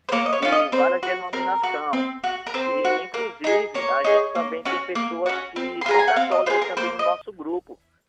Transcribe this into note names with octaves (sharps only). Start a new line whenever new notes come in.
C5
A#3 C#5
D#5
C#5
C#4 F4
D#5
C4 C5
F#4
C4 A#4
F#4
C4
F#4
A#4
C4 C5
F#4
A#3
D#4 G#4
A#3 C#5
D#4 G#4
A#3
C#4 F#4
A#3
C#4 F#4
C4
C6
F4 G#4 A#5
G#5
F#5
C4 F5
D#5
F4 G#4 C5
A#4
A#3 C5
D#5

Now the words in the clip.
de várias denominações. E, inclusive, a gente também tem pessoas que são católicas também no nosso grupo.